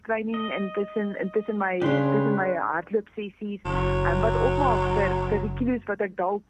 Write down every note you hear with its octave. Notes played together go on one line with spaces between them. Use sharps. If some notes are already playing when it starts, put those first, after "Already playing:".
D#5
C#3 D4 G4 B4 C#5 C6
F#1 F#3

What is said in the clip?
training intussen intussen my tussen my hardloop sessies en wat opmaak vir vir die kilos wat ek dalk